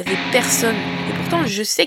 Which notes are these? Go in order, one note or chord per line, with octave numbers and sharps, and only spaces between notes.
F2 C#3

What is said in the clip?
y avait personne. Et pourtant, je sais,